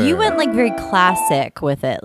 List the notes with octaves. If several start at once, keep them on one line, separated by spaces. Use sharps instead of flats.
C#4 E4 B4 E5
G5
A5